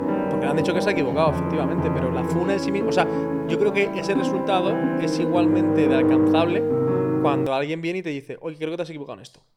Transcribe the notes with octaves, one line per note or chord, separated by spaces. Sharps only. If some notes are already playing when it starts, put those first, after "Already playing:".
Already playing: F#2 D#3 B3
G3
D#3
B3
F#2
G3
C#3
F2
F2
E3
C#3
F2
F2
E3
E3
C#4
C#3
A3
E3
C#4
C#3
A3
G3
E4
E3
C4
G3
E4
E3
C4
D#3
B3
G#2
G3
D#3
B3
G#2
G3
D#3
A#3
C3
F#3
D#3
A#3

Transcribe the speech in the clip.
Porque le han dicho que se ha equivocado, efectivamente. Pero la funa en sí misma. O sea, yo creo que ese resultado es igualmente de alcanzable cuando alguien viene y te dice, oye, creo que te has equivocado en esto.